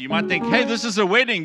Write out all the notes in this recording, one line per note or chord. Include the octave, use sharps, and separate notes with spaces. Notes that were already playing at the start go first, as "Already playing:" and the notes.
G#3
F#4
G3
A#3
C#4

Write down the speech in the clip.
You might think, hey, this is a wedding.